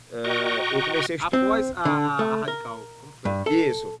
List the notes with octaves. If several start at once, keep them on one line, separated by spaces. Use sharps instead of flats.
F#4 D#5 G5 A#5 C#6
C4
D3
A3
A#4
G2
A4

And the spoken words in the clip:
Uh, eu comecei a estudar. Após a, a, Radical, como foi? Isso.